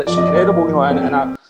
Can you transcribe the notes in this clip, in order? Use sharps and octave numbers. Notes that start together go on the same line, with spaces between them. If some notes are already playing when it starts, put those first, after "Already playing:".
F3 D5
D#5
D5
A#3
F3
C4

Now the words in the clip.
It's incredible, you know, and, and I,